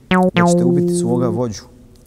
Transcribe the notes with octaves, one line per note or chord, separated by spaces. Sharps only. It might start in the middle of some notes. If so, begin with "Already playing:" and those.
F#3
F3